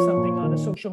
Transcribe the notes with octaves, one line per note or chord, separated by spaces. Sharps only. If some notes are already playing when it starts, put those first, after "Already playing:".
Already playing: F3 C#5 C#6
A#2
D#3